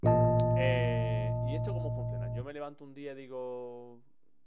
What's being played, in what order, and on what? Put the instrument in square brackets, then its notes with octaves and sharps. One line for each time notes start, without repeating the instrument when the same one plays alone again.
[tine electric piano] A1 A#2 D#5 A5